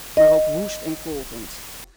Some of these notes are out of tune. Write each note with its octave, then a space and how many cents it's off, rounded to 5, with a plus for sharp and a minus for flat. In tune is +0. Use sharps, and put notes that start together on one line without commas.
D#5 -5